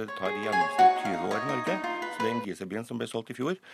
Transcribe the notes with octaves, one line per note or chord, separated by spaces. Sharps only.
C#5
G#4
C#5
G#4 G#5
C#5
D#4 F#4 F#5
D#4
F5
D#4
C#5 D#5
D#4
D#4
F4
B4
B4